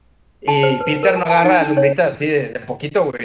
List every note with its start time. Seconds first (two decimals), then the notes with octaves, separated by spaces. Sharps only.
0.48 A5
0.63 C5
0.80 B4
1.03 A#4
1.16 A5
1.29 A5
1.44 D#4
1.61 D4
1.77 C#5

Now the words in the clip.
Y Peter no agarra la lumbrita así de, poquito, güey.